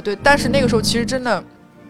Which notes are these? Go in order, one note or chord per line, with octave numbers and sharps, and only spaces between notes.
G#1 D#2 D3 F#3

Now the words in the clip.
对，但是那个时候其实真的，